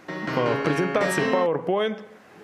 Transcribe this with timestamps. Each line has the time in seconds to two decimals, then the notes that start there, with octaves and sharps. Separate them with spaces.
0.08 D#3 F#3
0.27 C3 D#3
0.46 C#3
0.64 C#3
1.01 F#3 A#3
1.19 A3 C4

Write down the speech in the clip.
а, в презентации PowerPoint,